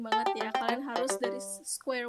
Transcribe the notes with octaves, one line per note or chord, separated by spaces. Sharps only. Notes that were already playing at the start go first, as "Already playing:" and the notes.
A4
G4
A3
C4
A#3
F3
G3
G3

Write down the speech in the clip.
banget ya, kalian harus dari square